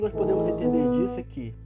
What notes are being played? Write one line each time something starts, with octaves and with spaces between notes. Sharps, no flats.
D#3 E3 A3 G#4 A4 D#5
B3